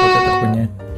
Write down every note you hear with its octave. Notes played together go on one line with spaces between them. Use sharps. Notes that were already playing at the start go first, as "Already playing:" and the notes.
Already playing: F#4